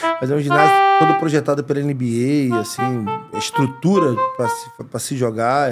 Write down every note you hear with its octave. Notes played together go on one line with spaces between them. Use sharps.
E4
F4
G4
F4
G4
A4
A4
A#4
C5
C5
A#4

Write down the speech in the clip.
Mas é um ginásio todo projetado pela NBA, assim, a estrutura para se, se jogar